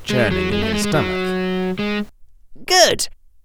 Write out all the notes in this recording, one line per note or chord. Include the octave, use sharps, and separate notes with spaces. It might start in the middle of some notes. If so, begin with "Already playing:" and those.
G#3
F#3
G#3
A3
G#3
G#3
F#3
G#3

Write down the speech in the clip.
churning in his stomach. Good,